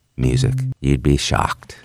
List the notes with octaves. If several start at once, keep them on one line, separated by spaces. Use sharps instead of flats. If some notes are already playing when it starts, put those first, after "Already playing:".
C3